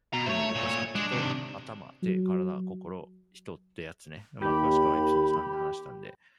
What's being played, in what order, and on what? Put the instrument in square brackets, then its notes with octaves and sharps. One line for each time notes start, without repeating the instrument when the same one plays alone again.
[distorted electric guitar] B2 [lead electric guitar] A#5
[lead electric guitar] A3 [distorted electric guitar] C5 C#5
[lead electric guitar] A#2 A3
[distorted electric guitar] G#3 [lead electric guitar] D4
[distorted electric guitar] C3 D#3
[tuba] F#3
[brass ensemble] D#2 [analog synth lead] G4 [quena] B5